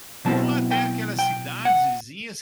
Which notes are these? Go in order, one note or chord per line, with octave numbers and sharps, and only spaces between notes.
B2 F#3 C4 E4 A5
G5
G5
F#5